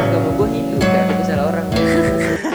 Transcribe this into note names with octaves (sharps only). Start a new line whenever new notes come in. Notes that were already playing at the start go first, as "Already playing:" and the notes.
Already playing: E2 C#3 F#3
G#2 F#3 F#5
A2 E3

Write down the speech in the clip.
agama gue Hindu Ternyata gue salah orang men